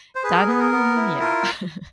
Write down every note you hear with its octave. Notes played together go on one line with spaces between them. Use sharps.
C5
G#4 B4
A#4
B3 B4
A#4
B3
E4
F4 A#4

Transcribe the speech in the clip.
dann ja,